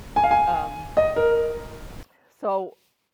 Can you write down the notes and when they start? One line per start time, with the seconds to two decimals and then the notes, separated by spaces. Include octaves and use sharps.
0.16 G#5
0.24 F5
0.31 G#5
0.97 D#5
1.16 A#4